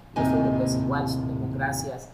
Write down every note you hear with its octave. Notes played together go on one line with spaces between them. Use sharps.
D#2 A2 C3 D#4 D#5 G#5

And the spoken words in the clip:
Los europeos igual, son democracias.